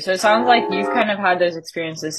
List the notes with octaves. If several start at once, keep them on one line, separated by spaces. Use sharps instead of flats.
F4 C#5 G#5 A5
G#4 C#5
D#4 E4
D4 G4 C5 F5 E6 A#6
G#5 A#5 D#6 F6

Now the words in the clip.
So it sounds like you've kind of had those experiences.